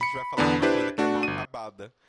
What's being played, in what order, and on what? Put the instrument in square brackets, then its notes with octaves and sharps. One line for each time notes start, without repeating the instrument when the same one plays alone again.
[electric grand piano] B5 C#7
E2 D3 B3 D4 B5
D4 E4 G4 B4 C5
A3 D4 F#4
G1 D#7